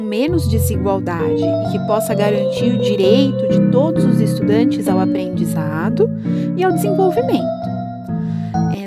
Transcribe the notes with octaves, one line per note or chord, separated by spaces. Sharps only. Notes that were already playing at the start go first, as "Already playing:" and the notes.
Already playing: B4
F2 C3 D#3
A2 F#3 B3 D4
A2 F#3 B3 D4 A#4
A#4
E5
E5
C#3 F#3 A#3 F5
E5
C#3 F#3 A#3 D5
B4
C5
B2 G3 A#3 B4
B4
B2 G3 A#3 C5
C3 E3 G3 A#3 D#4
C3 E3 G3 A#3 D#4
A#2 F#3 A#3 D4
A#2 F#3 A#3 D4 C#5
A2 E3 A3
A2 E3 A3
C#3 F3 A#3 D4
C#3 F3 A#3 D4 F5
D#5
F5
A#2 F#3 B3 F5
E5
A#2 F#3 B3 F5
A2 E3 A3
A2 E3 A3 F#5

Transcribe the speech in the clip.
menos desigualdade e que possa garantir o direito de todos os estudantes ao aprendizado e ao desenvolvimento. É,